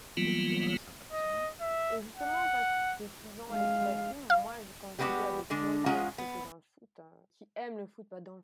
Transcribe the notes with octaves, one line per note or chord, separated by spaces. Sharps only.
E3 F#3 G3 A#3 B3 F4
D#5
E5
F#5
G#3 F5
F5
G3 G#3 B3 D#4 F#4 G4
D3 G#3 D4
G#3 C#4 F4 G#4 F#5 A#5
B3